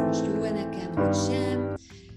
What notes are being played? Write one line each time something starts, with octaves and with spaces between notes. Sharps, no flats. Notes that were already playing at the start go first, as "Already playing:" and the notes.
Already playing: G#2 E3 A3 C4
G2 D#3 G3 B3